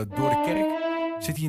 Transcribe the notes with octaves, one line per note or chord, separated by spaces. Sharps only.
D4
D#4
E4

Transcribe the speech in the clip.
uh, door de kerk. Zit hier